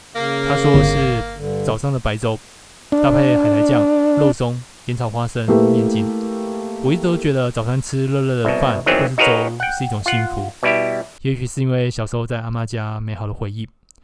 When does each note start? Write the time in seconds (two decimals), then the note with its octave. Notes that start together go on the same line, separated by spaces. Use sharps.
0.15 C#3 A#3
0.74 G1
1.37 G2 D3
2.92 D4
5.48 A3 A#3 E4 G4 B4
8.45 C2 B2
8.86 D#3 E3 F#3 B3 C4 G#4
9.18 D#4 F#4 G#4 A#4 B4 C#5
9.60 F#5 G5
10.06 F4 F#5
10.63 B2 G3 E4 G4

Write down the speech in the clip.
他说是早上的白粥，搭配海苔酱、肉松、盐炒花生、面筋。我一直都觉得早餐吃热热的饭或是粥是一种幸福。也许是因为小时候在阿妈家美好的回忆，